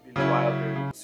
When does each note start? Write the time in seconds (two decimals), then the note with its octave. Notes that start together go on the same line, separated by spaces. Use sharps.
0.16 C#3 F#3 C#4 E4
0.76 C#3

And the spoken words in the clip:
Billy Wilder, os